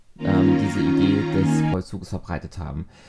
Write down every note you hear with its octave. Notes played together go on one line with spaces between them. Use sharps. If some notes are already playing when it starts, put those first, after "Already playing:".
D#3 A#3 C#4 F4 A#5
D#3 C#4 F4 A#5
D#3 A#3 D#4 G#5